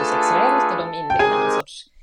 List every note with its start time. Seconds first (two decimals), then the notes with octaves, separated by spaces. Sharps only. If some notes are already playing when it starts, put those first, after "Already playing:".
Already playing: A3 D4 F4 G#4 A4 B4 A5
1.10 G5
1.19 G#3 C4 D#4 G4 G#4 A#4 G#5